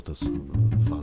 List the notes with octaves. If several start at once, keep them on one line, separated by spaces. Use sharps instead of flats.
D4 F4
C#2 G#3
F#2 A2
A2 G#3
D4